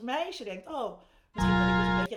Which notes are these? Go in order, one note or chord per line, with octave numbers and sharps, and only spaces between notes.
D1 B1 F#3 F4 A#4 G#5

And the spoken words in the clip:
meisje, denkt: oh, misschien ben ik dus een beetje